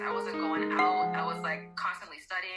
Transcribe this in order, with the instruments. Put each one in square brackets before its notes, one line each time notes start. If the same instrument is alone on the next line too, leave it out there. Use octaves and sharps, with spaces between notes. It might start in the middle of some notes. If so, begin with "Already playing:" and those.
Already playing: [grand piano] G#3
A#4
D#4
G#3
[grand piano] G#3 [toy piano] F#5
[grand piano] F3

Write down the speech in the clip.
I wasn't going out. I was like constantly studying.